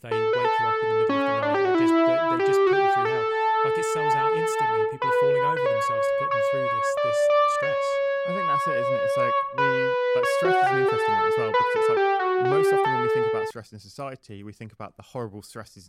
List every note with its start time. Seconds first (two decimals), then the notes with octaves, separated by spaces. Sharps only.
0.11 A4
0.33 B4
0.45 A4
1.09 C#4
1.42 D4
1.54 G4
1.65 F#4
1.75 E4
2.39 G4
2.67 F#4
2.73 G4
3.05 A4
5.02 B4
5.56 B4
5.66 C#5
6.31 C#5
6.97 D5
7.30 D5
7.62 C#5
9.58 B4
10.23 C#5
10.45 F#4
10.67 G4
10.88 A4
11.54 B4
11.76 A4
11.97 G4
12.19 F#4
12.45 F#4
12.52 G4
12.84 A4